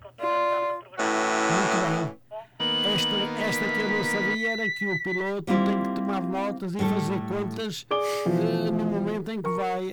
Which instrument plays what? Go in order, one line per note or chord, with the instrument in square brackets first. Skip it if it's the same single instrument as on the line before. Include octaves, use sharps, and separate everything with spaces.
[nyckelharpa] F4 [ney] D5
[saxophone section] A2 E3 C#4 F#4
[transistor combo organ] D#3 A#3 B3 [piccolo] F#7
[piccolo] B6
[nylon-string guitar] G3 A#3 C4 E4 F4
A2 G3 A3 A4
[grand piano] G#4 D5 D6 G7
B2 E3 F3
A#4 C#6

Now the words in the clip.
continuação do programa. Muito bem. Bom, Esta, esta que eu não sabia era que o piloto tem que tomar notas e fazer contas eh, no momento em que vai